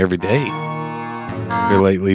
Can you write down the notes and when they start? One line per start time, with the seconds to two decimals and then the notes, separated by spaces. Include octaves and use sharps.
0.20 G#2
0.47 A#2 D#3 C#6
1.27 F#2 A2
1.50 A#3